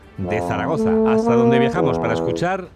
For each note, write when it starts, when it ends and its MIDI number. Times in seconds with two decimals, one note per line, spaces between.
0.25 0.72 41
0.76 1.23 57
1.23 1.68 58
1.75 2.36 40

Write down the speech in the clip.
de Zaragoza, hasta donde viajamos para escuchar